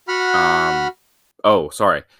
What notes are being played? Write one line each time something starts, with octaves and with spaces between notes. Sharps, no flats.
F#4 F#5 B5 F6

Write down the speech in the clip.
um, oh, sorry.